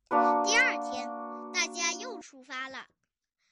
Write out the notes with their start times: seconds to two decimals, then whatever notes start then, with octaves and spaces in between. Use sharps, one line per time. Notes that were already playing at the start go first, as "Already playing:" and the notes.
0.11 A#3 D4 F#4 B4